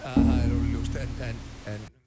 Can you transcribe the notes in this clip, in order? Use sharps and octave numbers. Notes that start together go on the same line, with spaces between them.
D1 A#2 A#3 C#4